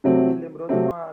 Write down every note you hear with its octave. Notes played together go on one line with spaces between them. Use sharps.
C3 F#3 A3 C4
C3 F#3 A3 C4